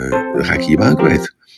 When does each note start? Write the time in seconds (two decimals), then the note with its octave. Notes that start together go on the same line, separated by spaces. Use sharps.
0.12 C4 A4 C5
0.34 F3
0.56 C4
0.78 C4
0.99 F3 G4 A#4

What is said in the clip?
raak je je baan kwijt.